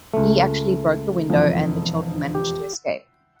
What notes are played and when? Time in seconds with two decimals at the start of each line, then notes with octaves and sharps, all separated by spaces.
0.14 C#2 A3
1.30 E1 F2
2.35 G4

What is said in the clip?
he actually broke the window and the children managed to escape.